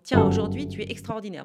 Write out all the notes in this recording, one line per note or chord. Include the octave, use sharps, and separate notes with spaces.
G1 F#2 A4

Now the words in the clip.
Tiens aujourd'hui aujourd'hui, tu es extraordinaire.